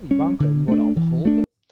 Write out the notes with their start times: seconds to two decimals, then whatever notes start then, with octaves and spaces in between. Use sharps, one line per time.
0.11 G3 C#4
0.40 D3
0.68 A3 D4
0.96 E3
1.25 A3 D4